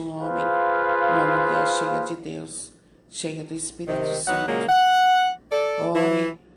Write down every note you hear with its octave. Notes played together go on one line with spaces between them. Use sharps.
F4 G#4 B4 C5 F5
C3 D#3
F#3 B3 D#4 F#5
A#2 C#3 F#3 G#3 A#3
F#5
A4 D5
E3 E4